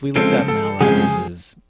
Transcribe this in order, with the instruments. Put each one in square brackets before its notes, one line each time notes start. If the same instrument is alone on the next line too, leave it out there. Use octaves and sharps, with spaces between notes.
[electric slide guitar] C#3 F3 G#3 C4 [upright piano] A4
[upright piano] A4
[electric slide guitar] C#3 F3 G#3 C4 [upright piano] G#4